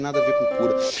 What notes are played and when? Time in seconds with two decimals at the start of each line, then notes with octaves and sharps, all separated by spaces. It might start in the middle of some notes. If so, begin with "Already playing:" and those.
0.14 D5
0.51 C4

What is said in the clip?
nada a ver com cura.